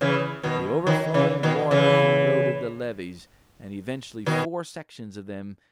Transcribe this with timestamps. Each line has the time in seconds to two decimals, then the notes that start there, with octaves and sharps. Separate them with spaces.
0.01 C#3 E3
0.43 B2 D#3
0.87 D#3 F#3
1.14 C#3 E3
1.43 B2 D#3
1.71 C#3 E3
4.26 B2 D#3